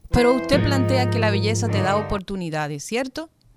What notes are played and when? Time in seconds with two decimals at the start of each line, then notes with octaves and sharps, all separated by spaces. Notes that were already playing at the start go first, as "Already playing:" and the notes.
0.11 F2 E3 C5
0.53 G#2 F3 D#4 A#4
1.66 G2 D3 D#4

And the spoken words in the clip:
Pero usted plantea que la belleza te da oportunidades, ¿cierto?